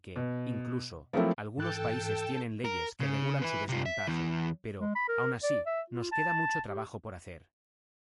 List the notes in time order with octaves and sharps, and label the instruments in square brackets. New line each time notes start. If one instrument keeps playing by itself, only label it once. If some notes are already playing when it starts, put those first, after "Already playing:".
[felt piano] B2
F3 F#3 A3 A#3 C4 E4
[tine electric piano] G#2 E3 F#6 [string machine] A4 G5 A5
[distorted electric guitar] A#4
C#3
E4 B4
C3 F4
E5
E2 E3
[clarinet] G#3
B5
A#4
D5
E5
F4
A5
G4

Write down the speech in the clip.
que, incluso, algunos países tienen leyes que regulan su desmontaje, pero, aún así, nos queda mucho trabajo por hacer.